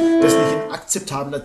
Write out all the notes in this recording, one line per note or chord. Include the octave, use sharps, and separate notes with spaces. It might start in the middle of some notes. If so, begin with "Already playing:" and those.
Already playing: E4
D3 A3 C4